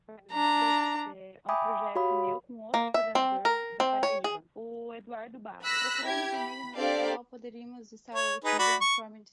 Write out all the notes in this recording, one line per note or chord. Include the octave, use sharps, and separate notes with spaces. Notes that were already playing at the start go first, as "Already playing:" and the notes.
D4 A#5
E5 G5 G#5 B5 D6 D#6
F#4 G4 C#5 F5 B5 D#6
A#3
E5
C4
A#4
C4
C#5
G#4
B5 E6 F#6 A#6 B6
E4 G4 G#6
B5
C4 D4 G4 A4 D5 F5
C#5
D#4 G#4 B4
F#4 D5 B5
C#6